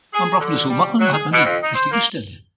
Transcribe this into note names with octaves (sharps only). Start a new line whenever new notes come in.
G#4
D3
G3
F#3
G#4
B2
F2
D#4
C5
A#3